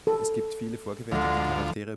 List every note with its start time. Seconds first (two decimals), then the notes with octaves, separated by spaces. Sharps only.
0.07 A4
1.12 D2 D3 F3 G#3